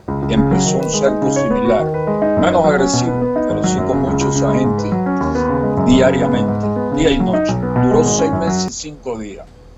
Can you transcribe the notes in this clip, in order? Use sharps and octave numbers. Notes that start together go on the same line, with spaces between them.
C#2
C#2
C#3
F#3
D#3
B4
G#3
D#4
C#3
C#5
B3
F#4
D#3
B4
G#3
D#4
F#2
B4
F#3
C#4
B2
B4
B3
D#4
G#1
F#3
F#2
C#3
C#2
C#2
C#3
G#3
G#2
B4
F#3
C#4
D#2
B3
C#3
G#3
F#2
F#2
C#3
B3
G#2
G#2
G#3
B3
C#3
C#3
F#3
D#4
B1
B3
B2
G#3
G#1
C#4
F#2
F#3